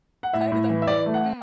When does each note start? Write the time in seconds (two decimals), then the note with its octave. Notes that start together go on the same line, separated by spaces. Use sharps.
0.23 F#5
0.33 A2 E5
0.52 A2
0.70 E3
0.82 E5
0.87 E3 D5
1.06 A3
1.14 F#5